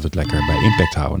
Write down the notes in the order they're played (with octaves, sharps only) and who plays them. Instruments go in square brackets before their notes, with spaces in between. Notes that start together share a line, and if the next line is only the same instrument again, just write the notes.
[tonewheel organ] A2 C3 D4 [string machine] A5 B5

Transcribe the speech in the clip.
we het lekker bij Impact houden?